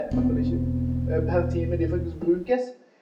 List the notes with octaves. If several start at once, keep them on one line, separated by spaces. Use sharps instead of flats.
E1 B3 C4